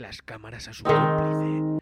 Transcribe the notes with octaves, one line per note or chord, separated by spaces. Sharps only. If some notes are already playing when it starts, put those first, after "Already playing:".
D#3 G#3 C4 D#4